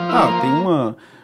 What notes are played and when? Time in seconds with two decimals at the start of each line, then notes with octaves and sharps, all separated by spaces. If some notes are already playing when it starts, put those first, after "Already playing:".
Already playing: F3
0.09 E4
0.14 A#3